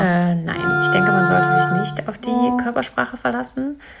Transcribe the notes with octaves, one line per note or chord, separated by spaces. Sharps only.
D3 F4
B3